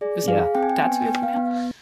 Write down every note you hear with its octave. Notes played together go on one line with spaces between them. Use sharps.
G#4 D5
G#4 F5
C4 G5
G#5
G5
B3 G#5
G5
B3
F5
B3